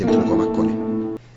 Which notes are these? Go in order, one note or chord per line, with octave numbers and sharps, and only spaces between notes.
A#3
A2 A3
A2
A2
A2